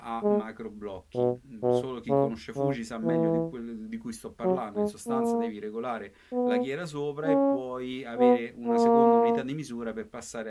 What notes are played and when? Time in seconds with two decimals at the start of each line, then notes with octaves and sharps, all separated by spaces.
0.22 G#3
1.15 B2
1.63 B2
2.09 C#3
2.56 C#3
3.04 E3
4.44 F#3
4.76 G#3
5.07 A#3
6.32 B3
7.26 C#4
8.19 B3
8.67 A#3